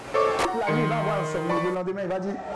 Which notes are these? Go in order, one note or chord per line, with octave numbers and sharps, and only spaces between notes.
A4 C5 C#5 C#6 D6
F#5 A#5
D#3 C6 C#7
B4 D5 A5 B5 C#6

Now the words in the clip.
Toute la nuit, il va avoir insomnie. Le lendemain, il va dire